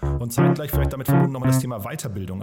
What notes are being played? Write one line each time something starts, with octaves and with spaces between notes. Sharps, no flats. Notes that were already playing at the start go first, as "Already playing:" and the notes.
C#2
C#3 F3
C#2
C#3
F3
C3